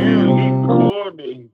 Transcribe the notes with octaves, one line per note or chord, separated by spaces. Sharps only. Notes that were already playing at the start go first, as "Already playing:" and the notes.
Already playing: A#2 G3 C4
C3
F3 A#3 D4